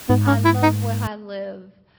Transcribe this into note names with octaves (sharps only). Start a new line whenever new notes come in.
G#2 B3
C#4
E4
D#4